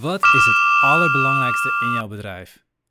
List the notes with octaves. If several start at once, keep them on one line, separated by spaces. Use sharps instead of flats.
D6 F6 E7